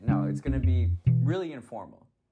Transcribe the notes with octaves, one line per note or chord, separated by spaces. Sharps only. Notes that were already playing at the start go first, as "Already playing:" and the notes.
C#3 G#3 A#3 D4
D#1 B1 C#4
F2
B2 E3